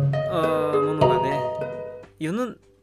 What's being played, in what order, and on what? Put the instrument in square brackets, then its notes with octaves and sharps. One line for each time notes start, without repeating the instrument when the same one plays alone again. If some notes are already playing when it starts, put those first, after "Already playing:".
Already playing: [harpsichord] C#3
[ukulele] D#5
B4
G#4
[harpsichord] B2 [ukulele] A#5
[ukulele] D#5
B4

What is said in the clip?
あものがね世の